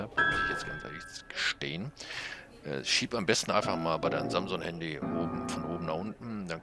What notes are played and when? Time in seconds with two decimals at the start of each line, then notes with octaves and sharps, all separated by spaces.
0.17 E6 G6 G#6
3.62 B3 E4 E5
4.03 A#1 C#4 F#4 G4 B4 F5
5.02 A1 F2 A3 B3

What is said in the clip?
habe, muss ich jetzt ganz ehrlich gestehen. Äh, schieb am besten einfach mal bei deinem Samsung-Handy oben, von oben nach unten, dann